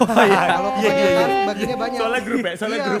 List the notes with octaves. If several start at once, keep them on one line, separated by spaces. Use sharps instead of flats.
C4
C#4
G4
C4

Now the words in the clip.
kalau kebanyakan baginya banyak. Oh, iya, Soalnya grup ya, soalnya iya, grup.